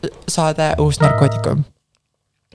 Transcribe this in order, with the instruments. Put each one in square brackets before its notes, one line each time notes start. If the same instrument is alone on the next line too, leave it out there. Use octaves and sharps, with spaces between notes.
[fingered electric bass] D#2
[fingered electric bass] D#1 C2 F#3 [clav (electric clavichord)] A#4 D#5 E5
[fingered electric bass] A2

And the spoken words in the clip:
saade uus narkootikum.